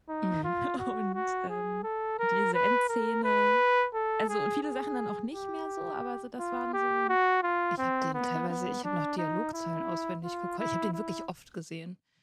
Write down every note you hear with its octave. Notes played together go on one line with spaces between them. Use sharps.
D#4
F4
F#4
F#4
G#4
A4
A#4
B4
A#4
B4
A4
G#4
G#4
G4
F4
G4
F#4
F4
C4
B3
B3
D4
D#4
E4
F4
E4
E4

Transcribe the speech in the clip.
mhm. und ähm, diese Endszene. Also und viele Sachen dann auch nicht mehr so, aber so das waren so. Ich habe den teilweise, ich habe noch Dialogzeilen auswendig gekonnt. Ich habe den wirklich oft gesehen.